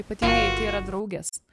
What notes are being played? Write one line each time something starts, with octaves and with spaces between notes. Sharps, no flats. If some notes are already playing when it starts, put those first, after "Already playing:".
G1 A#3 F4 F#4